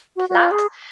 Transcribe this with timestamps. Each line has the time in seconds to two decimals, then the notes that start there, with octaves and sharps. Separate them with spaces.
0.16 F#4
0.29 F#4
0.34 F4
0.51 G#4